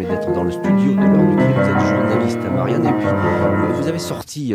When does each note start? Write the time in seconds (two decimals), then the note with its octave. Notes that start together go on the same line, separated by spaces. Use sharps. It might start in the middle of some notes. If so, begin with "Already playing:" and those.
Already playing: A#3
0.09 G#3
0.27 F3
0.64 G3
0.97 G#3
1.01 G3
1.11 D#3
1.19 F3
1.37 C3
1.56 G2
1.75 G#2
2.12 A#2
2.49 C3
2.67 A#2
2.85 G#2
3.04 G2
3.22 F2
3.41 G2
3.60 F2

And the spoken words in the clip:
et d'être dans le studio de l'heure du crime. Vous êtes journaliste à Marianne et puis vous vous avez sorti